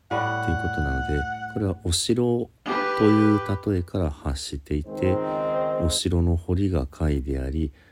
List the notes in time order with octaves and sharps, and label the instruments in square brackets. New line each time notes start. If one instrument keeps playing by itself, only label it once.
[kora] A2 G3 [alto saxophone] F#5
[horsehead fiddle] G4 B4
[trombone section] C#2 D#3 G#3 C4 D#4 C5